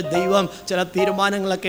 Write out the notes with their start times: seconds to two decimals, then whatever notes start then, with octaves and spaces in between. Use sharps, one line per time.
0.04 D#5
0.14 C5 F5
0.98 D#5 G#5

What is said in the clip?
ദൈവം ചില തീരുമാനങ്ങളൊക്കെ